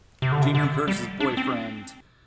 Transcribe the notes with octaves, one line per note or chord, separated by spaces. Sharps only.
C3
D3
C3
D3
G3
D4
C4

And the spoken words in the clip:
Jamie Lee Curtis's boyfriend